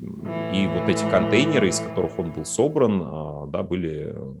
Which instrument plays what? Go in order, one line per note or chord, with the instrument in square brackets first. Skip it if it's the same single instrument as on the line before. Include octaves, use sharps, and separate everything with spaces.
[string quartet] A2 E3